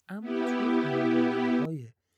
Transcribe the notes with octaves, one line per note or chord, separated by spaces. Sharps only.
B3 E4 G4